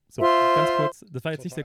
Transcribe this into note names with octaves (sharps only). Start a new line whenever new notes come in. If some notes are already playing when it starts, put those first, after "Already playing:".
F4 C5 E5 C6